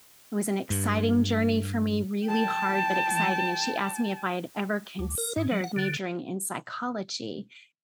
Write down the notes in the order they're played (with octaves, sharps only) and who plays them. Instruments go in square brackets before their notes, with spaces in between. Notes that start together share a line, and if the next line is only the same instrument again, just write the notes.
[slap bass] G2
[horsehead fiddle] G5 A5
[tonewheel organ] D2
A#4
G#2
F#3
F#5
D3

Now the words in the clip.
it was an exciting journey for me, really hard, but mm-hmm. exciting. And she asked me if I had ever considered majoring in psychology.